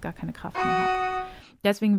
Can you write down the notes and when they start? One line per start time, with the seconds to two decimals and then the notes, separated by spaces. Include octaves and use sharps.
0.54 F#4 D#6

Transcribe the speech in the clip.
gar keine Kraft mehr habe. Deswegen